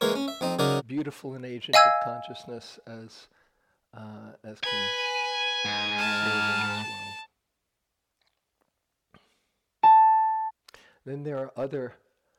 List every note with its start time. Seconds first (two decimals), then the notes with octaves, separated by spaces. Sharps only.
0.01 E3 G#3 A#3 A#4 C#5
0.15 C#4
0.28 E5
0.41 F2 C4 D#4
0.59 C#3 F#3 D#4 A#4 D5
1.73 D#5 F5 G#5 E6 G#6
4.64 B4 G#5
5.65 G#2
5.98 A5 F6
9.83 A5